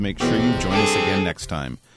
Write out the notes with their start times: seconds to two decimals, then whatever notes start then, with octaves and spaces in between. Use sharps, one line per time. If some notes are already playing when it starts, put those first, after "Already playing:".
0.21 B1 E2 B2 C4 G4
0.71 G2 C3 G#4 A4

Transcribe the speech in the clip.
make sure you join us again next time.